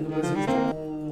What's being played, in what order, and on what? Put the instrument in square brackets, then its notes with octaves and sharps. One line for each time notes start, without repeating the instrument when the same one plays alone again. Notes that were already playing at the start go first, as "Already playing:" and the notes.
[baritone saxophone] D#3
F3
G3
[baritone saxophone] A#3 [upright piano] C4